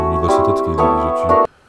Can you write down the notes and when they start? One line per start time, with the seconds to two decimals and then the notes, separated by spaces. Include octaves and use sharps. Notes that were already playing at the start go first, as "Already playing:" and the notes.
Already playing: A3 C#4 F#4
0.28 G3 C4 E4
0.78 B3 E4 A4 C#5
1.29 A3 D4 F#4 A#4